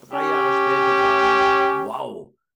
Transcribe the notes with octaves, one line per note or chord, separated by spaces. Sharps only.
C#4 G4